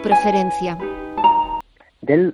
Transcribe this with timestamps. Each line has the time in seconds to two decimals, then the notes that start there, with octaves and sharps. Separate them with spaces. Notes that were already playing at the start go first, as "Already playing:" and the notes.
Already playing: C#4 E4 B4
0.11 G#5
0.80 D#4 G4 B4
1.17 A5
1.24 A#5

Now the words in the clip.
preferencia? Del,